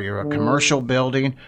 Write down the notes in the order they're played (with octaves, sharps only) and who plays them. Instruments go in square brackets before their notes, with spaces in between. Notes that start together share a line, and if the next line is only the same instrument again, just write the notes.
[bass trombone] D3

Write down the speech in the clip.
you're a commercial building,